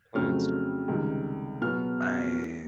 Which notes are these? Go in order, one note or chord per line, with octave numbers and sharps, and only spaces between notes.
F2 C#3 F#3 A3 C4 F6
C#2 C3 D#3 G3
B2 F#3 B3 F6